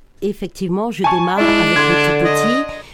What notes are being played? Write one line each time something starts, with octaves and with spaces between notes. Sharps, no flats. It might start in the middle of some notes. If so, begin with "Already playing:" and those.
G#5 A5 C#6
G#3 D4 E4 D5
D3 C6 G#6
D#5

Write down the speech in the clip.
effectivement, je démarre avec les tout petits.